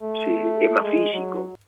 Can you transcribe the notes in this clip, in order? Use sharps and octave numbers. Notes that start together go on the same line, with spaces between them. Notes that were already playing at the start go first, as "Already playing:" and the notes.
Already playing: A3
G#3
F#3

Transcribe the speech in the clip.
Sí, es más físico,